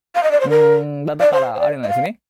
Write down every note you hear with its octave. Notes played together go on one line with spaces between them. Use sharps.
F5
D#5
D5
C5
A#4
D5
C5
C5
D5
D#5
F5